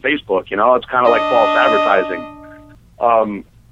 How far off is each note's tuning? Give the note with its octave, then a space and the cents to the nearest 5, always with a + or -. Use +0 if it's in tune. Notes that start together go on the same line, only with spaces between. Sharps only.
D4 +0 D#5 +0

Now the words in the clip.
Facebook." You know, it's kind of like false advertising. Um,